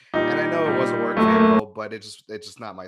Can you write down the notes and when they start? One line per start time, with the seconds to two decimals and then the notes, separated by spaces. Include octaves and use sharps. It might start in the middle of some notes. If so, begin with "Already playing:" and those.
0.14 A#2 G3 D#4
0.65 A#2 G3
1.17 F#2 F#3 A3
1.28 A#3
1.39 A3